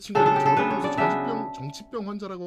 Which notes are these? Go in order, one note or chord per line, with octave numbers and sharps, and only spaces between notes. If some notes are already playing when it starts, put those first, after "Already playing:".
C#3 F#3 B3 D4 A4
A4
G4
A4
C#3 F#3 B3 D4 B4
C#5
D5
C#3 F#3 B3 D4 E5